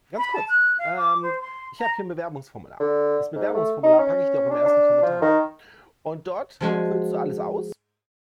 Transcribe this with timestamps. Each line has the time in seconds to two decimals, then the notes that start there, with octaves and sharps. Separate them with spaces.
0.18 B5
0.34 A5
0.49 F#6
0.79 F5
0.98 D6
1.22 C5
1.41 C6
1.80 A#5
2.80 D3
3.35 G#2
3.54 A3
3.83 D#4
3.99 C#4
4.51 D4
4.66 D4
5.03 F3
5.22 D#3
6.61 F3 G#3 F#4